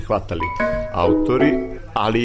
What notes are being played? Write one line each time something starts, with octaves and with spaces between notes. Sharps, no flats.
B5 C#7
A#3 D#5 C6 F#6 G#6 C#7
D#4 G#4 B4
C4 F#4 A4 E5 B6 C#7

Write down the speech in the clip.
hvatali autori, ali